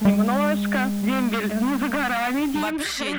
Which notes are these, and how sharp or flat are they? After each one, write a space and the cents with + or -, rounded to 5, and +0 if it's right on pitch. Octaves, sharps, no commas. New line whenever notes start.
G#3 -40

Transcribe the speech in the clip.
немножко. Дембель не за горами, дембель. Вообще,